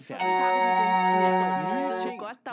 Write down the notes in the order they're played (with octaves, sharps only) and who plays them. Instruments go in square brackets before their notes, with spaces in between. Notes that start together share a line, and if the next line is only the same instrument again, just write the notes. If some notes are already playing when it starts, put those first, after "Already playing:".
[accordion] F#3 [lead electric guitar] F#5 [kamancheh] A#5